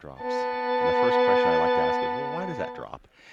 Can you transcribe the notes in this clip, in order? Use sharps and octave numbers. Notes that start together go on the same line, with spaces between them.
B3 A5